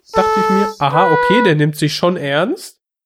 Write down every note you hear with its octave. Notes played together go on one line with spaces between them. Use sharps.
A4
B4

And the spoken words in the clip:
dachte ich mir, aha, okay, der nimmt sich schon ernst